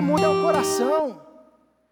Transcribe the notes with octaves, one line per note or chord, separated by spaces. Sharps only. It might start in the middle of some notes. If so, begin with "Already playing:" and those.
Already playing: F3
G4
D#4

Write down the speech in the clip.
muda é o coração.